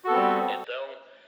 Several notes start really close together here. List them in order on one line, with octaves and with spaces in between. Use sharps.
F#4 A4 B3 C4 G3